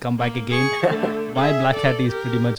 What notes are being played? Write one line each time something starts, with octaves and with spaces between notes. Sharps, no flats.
A#3
G#4 C#6
D3 A3
G#4 E5
A4 D5
G4 A#4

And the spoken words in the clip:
come back again. my black hat is pretty much